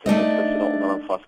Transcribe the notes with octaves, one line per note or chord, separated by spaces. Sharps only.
A3 D4 D#4 D#5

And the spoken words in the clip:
se rispe so daar onderaan vas,